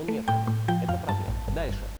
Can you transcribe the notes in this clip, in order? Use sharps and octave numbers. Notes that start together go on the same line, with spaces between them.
A3
A2 G5
A2
F3 G5
F2 F5
G2 A5
A1
G1
G1